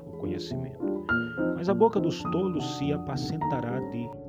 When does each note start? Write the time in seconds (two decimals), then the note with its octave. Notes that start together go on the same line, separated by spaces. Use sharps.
0.21 G3 D4 F4
0.51 C3
0.80 G3 D4 F4
1.09 A#2 F6
1.38 F3 C4 D#4
1.67 A#2
1.96 F3 C4 D#4
2.24 F2 D#6
2.54 C3 D#3
2.83 F2
3.12 C3 D#3
3.41 D#3 A#5
3.70 G3 C4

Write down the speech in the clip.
o conhecimento, mas a boca dos tolos se apacentará de